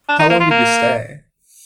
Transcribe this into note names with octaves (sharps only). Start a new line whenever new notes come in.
D4
D#4
A#3
F4
A#3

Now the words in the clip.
How long did you stay?